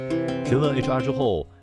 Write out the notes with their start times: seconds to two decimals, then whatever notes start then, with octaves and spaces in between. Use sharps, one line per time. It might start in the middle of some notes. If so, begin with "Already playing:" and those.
Already playing: C3
0.10 E3
0.28 C4
0.45 D3
0.64 C4
0.83 C4
0.99 C4